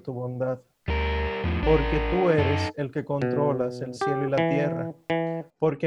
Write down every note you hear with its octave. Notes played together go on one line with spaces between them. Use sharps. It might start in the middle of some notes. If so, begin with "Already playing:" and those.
D2 G3 A#4
E2 A2 F3
A1 D4 A#4
F#2 D#4 A4
B2
G4
E3
E3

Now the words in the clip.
tu bondad, porque tú eres el que controlas el cielo y la tierra, porque